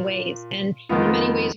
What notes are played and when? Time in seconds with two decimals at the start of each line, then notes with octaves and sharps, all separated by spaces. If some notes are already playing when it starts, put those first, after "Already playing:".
Already playing: A#2
0.89 F2 D#3 G#3 B3 F4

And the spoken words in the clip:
ways, and in many ways